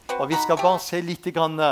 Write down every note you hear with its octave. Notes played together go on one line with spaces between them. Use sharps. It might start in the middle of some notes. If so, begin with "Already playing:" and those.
C4 F#4 B4
D#4 F#4 A#5 B5
A3 G4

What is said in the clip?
Og Vi skal bare se litt.